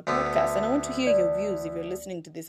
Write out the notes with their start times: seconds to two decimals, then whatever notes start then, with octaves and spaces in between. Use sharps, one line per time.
0.07 D2 D3 B3
0.36 E5
1.07 D5